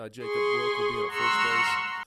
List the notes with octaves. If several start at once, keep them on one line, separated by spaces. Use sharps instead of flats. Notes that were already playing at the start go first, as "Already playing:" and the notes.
G#4 C6 C#6
F#5 A#5 C6 C#6 E6 F6